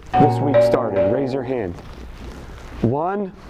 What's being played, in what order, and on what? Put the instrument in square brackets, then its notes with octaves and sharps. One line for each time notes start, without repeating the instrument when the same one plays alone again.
[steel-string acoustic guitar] A#2 A#3 C#4 F#4 [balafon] F#5
[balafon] D5
D5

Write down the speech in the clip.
this week started? Raise your hand. One,